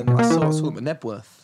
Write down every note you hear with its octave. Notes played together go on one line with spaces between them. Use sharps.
B2
A#3
E3
D#3